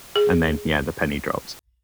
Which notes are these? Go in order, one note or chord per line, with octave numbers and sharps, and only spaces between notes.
G#4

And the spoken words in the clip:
And then, yeah, the penny drops.